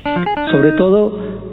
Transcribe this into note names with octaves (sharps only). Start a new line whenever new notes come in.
D4
F3
G#4
D4
D#4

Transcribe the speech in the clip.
Sobre todo